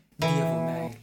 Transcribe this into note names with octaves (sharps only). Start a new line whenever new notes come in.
E3